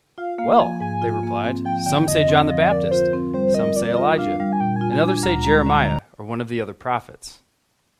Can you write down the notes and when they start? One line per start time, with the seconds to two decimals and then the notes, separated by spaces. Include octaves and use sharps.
0.18 F4 F5
0.38 A#3 F5
0.60 F3 G#5
0.80 G#2 G#5
1.02 F4
1.23 A#3
1.44 C4
1.65 F3 G5
1.86 D3 G5
2.07 F2 D#5
2.29 C4
2.50 F3
2.71 A#4 D5
2.91 F4 C5
3.13 C4
3.34 G3 C5
3.54 A#4 D#5
3.76 F4 D5
3.97 F4 D#5
4.18 D4 F5
4.40 G3 F5
4.53 G#5
4.60 A#2 G5
4.76 F4 G#5
4.92 G#5
5.03 D4 G#5
5.17 G#5
5.23 D2 A#5
5.45 G#3
5.66 D3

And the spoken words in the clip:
Well, they replied, Some say John the Baptist, some say Elijah, and others say Jeremiah or one of the other prophets.